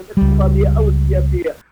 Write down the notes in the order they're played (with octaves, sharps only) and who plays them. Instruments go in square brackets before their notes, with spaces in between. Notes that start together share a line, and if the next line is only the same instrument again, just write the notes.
[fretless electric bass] C#2 G3